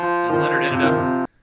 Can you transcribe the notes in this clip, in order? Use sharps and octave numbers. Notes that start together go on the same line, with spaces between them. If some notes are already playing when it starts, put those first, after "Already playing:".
Already playing: F3
D#3 F3
C3 F3
D#3
C3